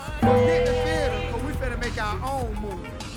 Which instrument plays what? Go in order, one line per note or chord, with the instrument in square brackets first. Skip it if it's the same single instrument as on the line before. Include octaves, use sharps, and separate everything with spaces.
[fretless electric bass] F2 G#2 A#3 [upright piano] B4 G5
[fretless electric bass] E1